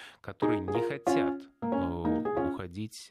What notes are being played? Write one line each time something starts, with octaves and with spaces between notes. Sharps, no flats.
D#4 G#4
G#4
F4 A#4
C#4 F4
A#3
C#4
A#3 D#4
G#4
C#4 F4